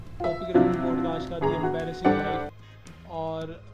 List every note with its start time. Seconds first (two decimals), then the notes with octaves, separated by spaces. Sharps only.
0.20 F4 E5
0.54 C3 F3 F#3 D4 E4 F4
1.41 G1 G#4 A#5
1.63 F#4
2.05 G3 D4 A4 C5 D5 F#5